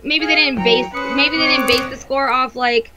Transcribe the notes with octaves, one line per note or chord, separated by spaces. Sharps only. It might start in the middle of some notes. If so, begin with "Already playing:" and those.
G#4 F5 G#5
E3 F#3 G5 A#5 C#7
C#4 B4 C5 D#6 F#6 C#7
C4 C#5 D6